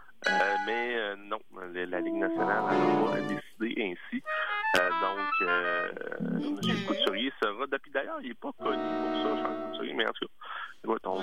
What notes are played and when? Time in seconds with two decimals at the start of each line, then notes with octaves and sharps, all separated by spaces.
0.24 G#5 F#6 B6
1.95 E4
2.36 C#3 F#3 B3
2.68 D3 G#3 D4 F4 F#4
3.05 G#1 D3 D5
4.27 D#5
4.47 G#4
4.63 A5
4.76 D#5
4.89 E4
5.16 D4
5.32 E6
5.47 F4
5.64 D#5
6.20 F3 G#3 B3
6.39 D4
6.60 C2 B2 F3 A3 F#4 D#6
6.88 C#5 D5
8.61 A2 A#3 D#4 F#4 E5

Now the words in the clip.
Euh, mais euh, non, la Ligue nationale n'en a pas décidé ainsi. Euh, donc, euh, M. Couturier sera. Depuis d'ailleurs, il n'est pas connu pour ça, Charles Couturier, mais en tout cas, on